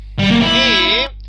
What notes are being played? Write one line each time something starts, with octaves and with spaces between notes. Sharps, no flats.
G3
A#3
E4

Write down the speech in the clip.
E